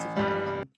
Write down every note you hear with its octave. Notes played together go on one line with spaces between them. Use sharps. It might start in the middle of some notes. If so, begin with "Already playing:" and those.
Already playing: A1
G2 G3